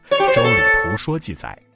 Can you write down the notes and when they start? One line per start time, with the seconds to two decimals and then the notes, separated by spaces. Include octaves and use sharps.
0.11 C#5
0.20 G4
0.28 C5
0.36 C#5
0.44 A4